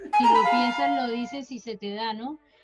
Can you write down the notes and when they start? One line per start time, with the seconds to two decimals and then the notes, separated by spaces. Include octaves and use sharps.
0.13 G#5
0.23 A#5
0.34 B5
0.44 F5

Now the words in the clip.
si lo piensas, lo dices y se te da, ¿no?